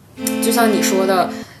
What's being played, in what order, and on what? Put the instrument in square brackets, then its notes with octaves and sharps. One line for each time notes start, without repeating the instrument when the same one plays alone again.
[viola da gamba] A3 C4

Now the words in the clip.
就像你说的，